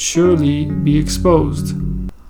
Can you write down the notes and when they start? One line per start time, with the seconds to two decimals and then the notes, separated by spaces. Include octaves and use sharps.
0.15 E4
0.24 F2 C#4 D#4
0.47 D3 D4
0.70 F#3 C#4
0.92 G1
1.14 F2
1.37 D3
1.58 F#3
1.80 G1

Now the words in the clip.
surely be exposed.